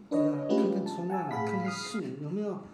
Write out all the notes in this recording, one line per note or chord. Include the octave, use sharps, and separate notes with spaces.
D4 B4 C#5 D#5
G#3 A3 C#4 F4 G4 B4
A5
F#5 G#5 A5 E6
A2 G#4 F5 B5 B6
D#6 F6 C7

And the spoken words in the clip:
对啊，看看窗外嘛，看看树，有没有